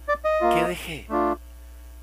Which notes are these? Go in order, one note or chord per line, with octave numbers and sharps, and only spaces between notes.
D5
D#5
A#3 F4
A3 D4 F4